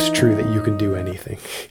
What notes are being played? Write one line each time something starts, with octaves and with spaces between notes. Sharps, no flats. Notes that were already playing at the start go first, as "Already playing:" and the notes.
Already playing: E3 D#4
A2
A2
E3